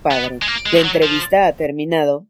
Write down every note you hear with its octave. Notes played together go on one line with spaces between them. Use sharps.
B3
G#3
A#3
G#3
F#3
F3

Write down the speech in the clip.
padre. ¿La entrevista ha terminado?